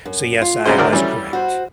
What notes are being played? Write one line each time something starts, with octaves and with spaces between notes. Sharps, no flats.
F#2
F4
C2 C#3 F#4 A4 C5 E5
D2 D4 A#4
E3 G3 C#4
F#4 C5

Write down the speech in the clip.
So, yes, I was correct.